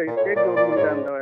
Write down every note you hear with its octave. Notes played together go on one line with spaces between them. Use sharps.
A#2
A2 C#5
A#2 D5
A#2 D5
D5
G#2 C#5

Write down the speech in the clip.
ஸ்டேட் கவர்மெண்ட் அந்த